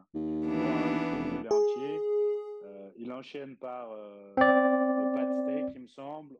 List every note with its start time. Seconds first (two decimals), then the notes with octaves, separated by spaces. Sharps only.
0.14 D#2
0.46 E3 B3 D4
1.11 F1
1.51 G#4
4.37 C4 D5